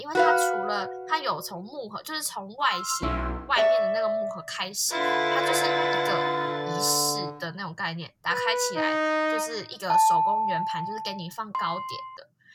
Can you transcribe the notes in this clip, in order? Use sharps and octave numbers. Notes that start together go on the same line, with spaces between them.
F#4 B4 F5
C6 E6 F6
B1 C#4 E4
D5 E5 C#6 E6
D3 E4 F4 B4 A6
B4
D#4
A5
C6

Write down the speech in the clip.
因为它除了它有从木盒，就是从外形外面的那个木盒开始，它就是一个仪式的那种概念，打开起来就是一个手工圆盘，就是给你放糕点的，